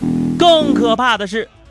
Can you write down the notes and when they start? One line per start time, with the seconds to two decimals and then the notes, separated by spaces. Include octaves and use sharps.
0.01 E1
0.61 A#1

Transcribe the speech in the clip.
更可怕的是，